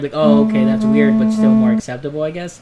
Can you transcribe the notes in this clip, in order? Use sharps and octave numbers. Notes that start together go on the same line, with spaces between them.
A3
A3
A3
A3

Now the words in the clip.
be like, oh, okay, that's weird, but still more acceptable, I guess.